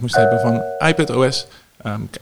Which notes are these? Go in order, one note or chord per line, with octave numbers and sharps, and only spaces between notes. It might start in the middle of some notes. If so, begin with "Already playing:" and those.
A#4 C#5 E5 F#5 F#6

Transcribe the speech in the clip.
moest hebben van iPadOS, um,